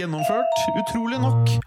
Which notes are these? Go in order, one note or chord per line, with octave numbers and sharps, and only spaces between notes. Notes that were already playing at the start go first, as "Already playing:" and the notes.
E5 F5
A#5
A#2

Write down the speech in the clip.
gjennomført. Utrolig nok